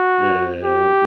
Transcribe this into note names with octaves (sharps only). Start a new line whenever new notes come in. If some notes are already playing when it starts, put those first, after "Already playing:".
Already playing: F#4
G4